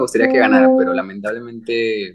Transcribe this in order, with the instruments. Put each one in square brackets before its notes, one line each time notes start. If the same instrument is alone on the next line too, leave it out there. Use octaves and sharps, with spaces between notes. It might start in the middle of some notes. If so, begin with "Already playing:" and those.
[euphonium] C4
C4